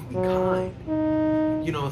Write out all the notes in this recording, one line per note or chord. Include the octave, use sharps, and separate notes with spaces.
F#3
D#4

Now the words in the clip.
be kind. You know what